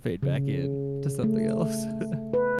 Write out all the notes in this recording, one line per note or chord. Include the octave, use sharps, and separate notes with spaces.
C#3
A3
B4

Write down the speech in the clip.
fade back in to something else.